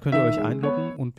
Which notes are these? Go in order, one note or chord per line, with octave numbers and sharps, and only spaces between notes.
D#3 E5
G#3
B3 C#5